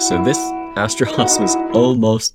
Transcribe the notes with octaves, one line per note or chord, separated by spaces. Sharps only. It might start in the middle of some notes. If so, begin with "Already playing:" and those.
Already playing: E4 F#4
E4
D#4
F#4
D#4
E4
E4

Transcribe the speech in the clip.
So this Astrahus was almost